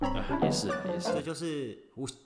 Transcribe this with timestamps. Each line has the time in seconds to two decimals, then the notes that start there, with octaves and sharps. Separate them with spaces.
0.01 G2 C4 C#5 A#5 B5
0.29 C3 C#4 D4 E4
0.42 D3 E3 F#3 G#3 A#3 B3
0.69 C#5 D6 F#6 A6
0.85 F3 F#3
1.05 A3 A#3 D4 B4 C5 F5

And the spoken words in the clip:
对啊，也是啦，也是。这就是吴，